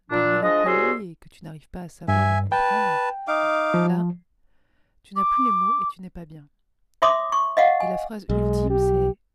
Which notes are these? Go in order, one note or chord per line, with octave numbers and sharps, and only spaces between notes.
A#2 D4
F3 G#3 D4 D#5
C2 C#4 F#4 G#4 C6 E6
G2 E5 G#5
B4 G5 A5
D#4 F5 D6
F3
D6
C#5 E5 C6 D6 D#6
C#6
D#5 F5 F#5
G#5
B1 G#3
G4